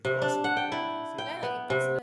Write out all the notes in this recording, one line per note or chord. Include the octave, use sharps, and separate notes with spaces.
C3
D4
F#5
G5
E4
G5
B3
C3